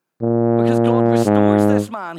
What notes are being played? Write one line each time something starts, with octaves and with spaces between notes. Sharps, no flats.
A#2
G#2